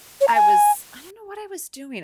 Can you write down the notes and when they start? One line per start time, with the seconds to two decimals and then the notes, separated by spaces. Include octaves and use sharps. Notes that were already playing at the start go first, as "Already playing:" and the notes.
0.21 C#5
0.28 A#5
0.35 G#5